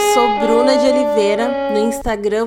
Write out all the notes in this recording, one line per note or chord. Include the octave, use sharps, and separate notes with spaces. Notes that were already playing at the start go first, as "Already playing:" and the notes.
Already playing: G#4
D4
D4
C#4